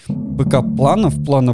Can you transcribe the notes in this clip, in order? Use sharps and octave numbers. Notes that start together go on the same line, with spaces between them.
D3 G#3 B3
D2
D3 F#3 A3
D2
D3
D2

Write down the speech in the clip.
бэкап-планов, плана